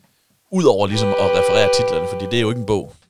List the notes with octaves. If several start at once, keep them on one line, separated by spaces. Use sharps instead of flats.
G4 B4